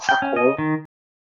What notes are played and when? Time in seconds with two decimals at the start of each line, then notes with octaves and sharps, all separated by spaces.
0.09 G5
0.22 C#4
0.36 D#5
0.58 D#3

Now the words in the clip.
sacola